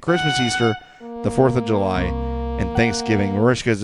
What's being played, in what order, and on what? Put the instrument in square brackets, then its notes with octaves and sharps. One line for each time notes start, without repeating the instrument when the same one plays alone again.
[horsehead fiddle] F#5
[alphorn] A#3
[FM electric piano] C2
F#5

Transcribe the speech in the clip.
Christmas, Easter, the 4th of July, and Thanksgiving. Merichkas